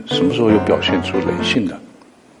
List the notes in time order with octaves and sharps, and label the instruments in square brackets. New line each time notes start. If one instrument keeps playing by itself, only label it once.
[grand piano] D3 [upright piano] B3
[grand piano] F#2 [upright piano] C4
[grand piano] F#2 [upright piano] C#4
[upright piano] B3
[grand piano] F3
[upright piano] A3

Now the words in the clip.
什么时候又表现出人性呢？”